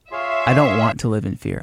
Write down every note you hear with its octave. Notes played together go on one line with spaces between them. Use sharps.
F4 G#4 C#5 E5 F5